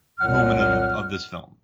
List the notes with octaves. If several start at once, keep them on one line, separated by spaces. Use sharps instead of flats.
C2 F2 A#2 F#3 F#5 F6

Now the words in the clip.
moment of the, of this film.